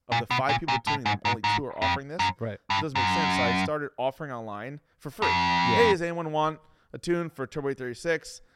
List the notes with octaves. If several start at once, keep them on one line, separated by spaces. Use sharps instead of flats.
A#2
B2
A#2
A#2
A2
G#2
G#2
G#2
F2
F#2
G2
F#2
F2